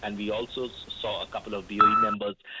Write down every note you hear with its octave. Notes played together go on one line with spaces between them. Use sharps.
E6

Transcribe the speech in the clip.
And we also saw a couple of BOE members